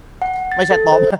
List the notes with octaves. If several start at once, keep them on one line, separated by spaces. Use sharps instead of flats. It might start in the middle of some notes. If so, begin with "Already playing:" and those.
F#5
A6
A4
C5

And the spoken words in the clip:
ไม่ใช่ตอบ